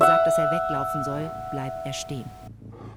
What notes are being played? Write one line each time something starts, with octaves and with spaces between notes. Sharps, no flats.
E5 F#5